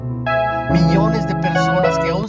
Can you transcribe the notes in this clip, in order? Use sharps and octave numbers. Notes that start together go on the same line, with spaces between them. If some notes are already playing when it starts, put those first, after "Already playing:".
Already playing: C#2 B2
E5 G#5
C#2 C#3 E3
G#5
C#5 F#5
B4 E5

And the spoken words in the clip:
Millones de personas que aún